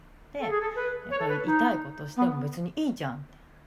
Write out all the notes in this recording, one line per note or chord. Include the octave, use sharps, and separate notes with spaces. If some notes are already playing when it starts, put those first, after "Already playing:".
A4
G#4
A4
B4
C#5
A4
B4
D#4
B3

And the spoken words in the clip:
でこれ痛いことしても別にいいじゃんって。